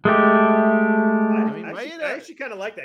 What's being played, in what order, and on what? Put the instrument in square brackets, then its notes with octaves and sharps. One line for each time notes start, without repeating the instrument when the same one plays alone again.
[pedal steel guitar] G#3 A3 G4